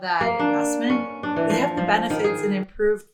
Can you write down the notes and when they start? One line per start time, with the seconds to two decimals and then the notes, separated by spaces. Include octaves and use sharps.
0.21 A#3
0.39 D4
0.90 C#4
1.23 D4
1.36 E3
1.50 F3
1.77 F3
2.10 D#3
2.24 G#4